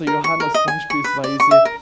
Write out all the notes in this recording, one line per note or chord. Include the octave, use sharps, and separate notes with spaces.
A#4
C#6
A#4
D#5
G#5
C#6
B4
D5
C#6
E5
A#4